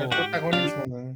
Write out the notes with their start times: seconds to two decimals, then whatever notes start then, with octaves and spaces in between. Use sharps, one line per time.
0.12 F#4 G4 F#5
0.53 D4 F4 F5